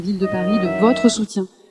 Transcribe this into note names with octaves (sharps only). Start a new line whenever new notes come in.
F#2 D#3 F#3 D#5
E5